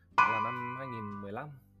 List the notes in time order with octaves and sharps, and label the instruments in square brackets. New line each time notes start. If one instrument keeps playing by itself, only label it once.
[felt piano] B5 C6 D6 F#6 D#7